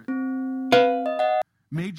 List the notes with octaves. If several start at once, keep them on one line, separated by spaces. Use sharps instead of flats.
C4
B4 F5
D#5
D#5 F#5